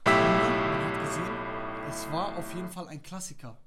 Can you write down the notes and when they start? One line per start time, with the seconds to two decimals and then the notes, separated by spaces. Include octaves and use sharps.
0.06 B1 A2 E4 G4 E6 B6